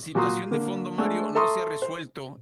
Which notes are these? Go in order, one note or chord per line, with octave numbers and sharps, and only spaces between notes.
A#2 F#3 F#4 A#5 C6 D#6
D3 A#3
G#3 A3 D4
A4 E5 A#5 C6 C#6 D#6
C5